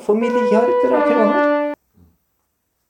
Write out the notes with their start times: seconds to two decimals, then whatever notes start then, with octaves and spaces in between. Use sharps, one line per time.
0.22 B4
0.93 D4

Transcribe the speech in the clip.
for milliarder av kroner.